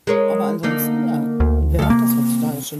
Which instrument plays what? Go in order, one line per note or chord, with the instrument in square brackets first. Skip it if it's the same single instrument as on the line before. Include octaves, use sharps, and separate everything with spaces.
[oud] G#3 A#4 C#5
D3 A#3 D#4
[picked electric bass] D2
[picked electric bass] D2 [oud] A4 F5
[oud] C3 [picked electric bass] A#3